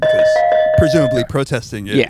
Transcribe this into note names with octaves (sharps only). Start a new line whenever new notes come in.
D#5
D#5
F5
D#5
D#5
D#5